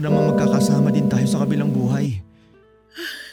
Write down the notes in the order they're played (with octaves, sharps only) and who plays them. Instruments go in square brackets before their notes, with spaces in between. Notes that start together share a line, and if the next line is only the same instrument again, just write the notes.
[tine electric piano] G3 G#3 A#3 B4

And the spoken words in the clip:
naman magkakasama din tayo sa kabilang buhay.